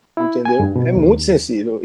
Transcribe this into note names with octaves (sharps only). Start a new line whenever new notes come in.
E4
G#5
G2
B2
D#2